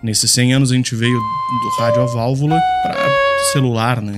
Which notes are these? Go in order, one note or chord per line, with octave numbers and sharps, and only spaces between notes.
C6
D5
F#5
C#5